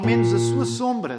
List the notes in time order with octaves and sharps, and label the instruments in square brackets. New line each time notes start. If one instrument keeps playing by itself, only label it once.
[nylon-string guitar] A#2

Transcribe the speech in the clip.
menos a sua sombra